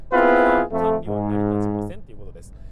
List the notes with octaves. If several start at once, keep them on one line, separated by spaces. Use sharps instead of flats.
B3 C4 E4 F4 G#4 B4
F2 A3
G#2